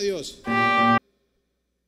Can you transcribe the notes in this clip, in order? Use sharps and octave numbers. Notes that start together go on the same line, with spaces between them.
A#2 G4
A#2